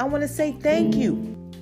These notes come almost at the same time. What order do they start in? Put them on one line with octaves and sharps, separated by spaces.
G#3 A3 E4 D3